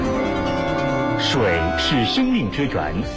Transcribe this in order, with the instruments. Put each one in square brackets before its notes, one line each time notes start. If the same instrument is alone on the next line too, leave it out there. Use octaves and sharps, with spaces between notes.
[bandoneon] D#3 D4 [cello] C#5 F5
[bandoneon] E2 D#6 [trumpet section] E4 F#5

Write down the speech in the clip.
水是生命之源，